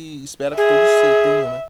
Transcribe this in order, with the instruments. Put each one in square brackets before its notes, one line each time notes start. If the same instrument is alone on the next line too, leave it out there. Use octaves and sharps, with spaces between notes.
[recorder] G#4 [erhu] E5